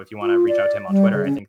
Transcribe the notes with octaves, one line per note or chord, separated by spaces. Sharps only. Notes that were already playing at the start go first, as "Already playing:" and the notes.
F4
D5
G3
C#3
C#4